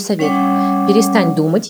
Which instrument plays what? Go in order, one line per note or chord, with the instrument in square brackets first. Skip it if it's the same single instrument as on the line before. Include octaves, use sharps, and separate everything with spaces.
[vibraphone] G3 C#4 C#5 F#5 G5 D6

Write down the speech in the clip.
совет. Перестань думать,